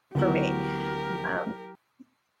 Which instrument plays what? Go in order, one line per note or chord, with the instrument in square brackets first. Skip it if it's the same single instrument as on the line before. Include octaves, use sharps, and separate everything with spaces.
[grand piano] D2 B3 F#4 [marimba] F#3 E4 [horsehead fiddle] G4 A#4